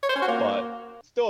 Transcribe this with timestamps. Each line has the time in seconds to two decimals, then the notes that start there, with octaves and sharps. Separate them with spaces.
0.03 C#5
0.10 C5
0.16 C#4
0.22 F#4
0.29 A#3